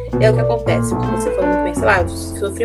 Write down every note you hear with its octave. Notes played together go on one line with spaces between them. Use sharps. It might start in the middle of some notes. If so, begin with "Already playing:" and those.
B2
D5
A#2
B1
A3
B4
D4
F#2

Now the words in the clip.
E é o que acontece, o que você falou muito bem, sei lá, eu sofri